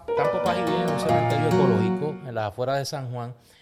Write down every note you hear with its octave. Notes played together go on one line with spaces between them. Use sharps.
A#4
B4
A#2 D5
A#3
F#3
A#2
D#5
A#2 F5
A#3
F#3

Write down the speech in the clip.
Campo Paz y Bien es un cementerio ecológico en las afueras de San Juan,